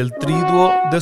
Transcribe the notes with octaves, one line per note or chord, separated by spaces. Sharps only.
D#5
C#4
F4
F#4